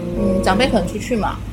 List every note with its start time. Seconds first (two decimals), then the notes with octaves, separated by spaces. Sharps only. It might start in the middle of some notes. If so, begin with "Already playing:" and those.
Already playing: C2 A#2 F3 C5
0.17 A#4 C#5
0.49 C2 A#2 F3 C5